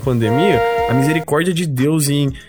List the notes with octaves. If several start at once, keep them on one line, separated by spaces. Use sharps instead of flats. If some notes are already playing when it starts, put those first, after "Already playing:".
A#4 F5